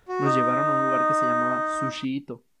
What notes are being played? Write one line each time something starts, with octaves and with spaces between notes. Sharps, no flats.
F#4
D#4